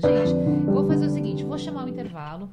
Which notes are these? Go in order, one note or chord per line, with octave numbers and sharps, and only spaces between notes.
D3 B4 D5
F2
D3
G3
D3